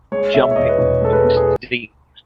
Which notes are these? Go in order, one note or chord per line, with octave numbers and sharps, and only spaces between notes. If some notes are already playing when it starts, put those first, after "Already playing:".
G#3 C#5
B2 E5
C#5
E2 D#5
B4
E1 C#5
G#3 A4
B4
B2
G#4